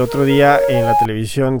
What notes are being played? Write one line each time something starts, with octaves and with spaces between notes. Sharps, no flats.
A#4
A#4
C#5
G#5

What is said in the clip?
otro día en la televisión